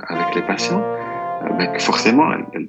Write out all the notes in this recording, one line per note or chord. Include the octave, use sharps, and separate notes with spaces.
D#2 D3 F3 A#3 F4
A#2 F3 A#3
C#2 C3 F3 F4
F2 C#3 F3 A3
A#2 G3 B3